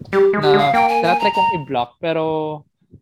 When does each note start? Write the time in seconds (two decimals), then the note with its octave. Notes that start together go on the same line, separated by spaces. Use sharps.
0.13 G3 G4
0.33 G#3
0.43 G4
0.53 G#3
0.58 F5
0.74 A#3 G5
0.89 G#5
1.04 G#5
1.19 A#5
1.33 A#5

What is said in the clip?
na tinatry kong i-block pero